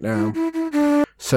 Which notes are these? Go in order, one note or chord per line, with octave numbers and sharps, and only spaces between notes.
E4
E4
E4
D4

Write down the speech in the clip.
now. So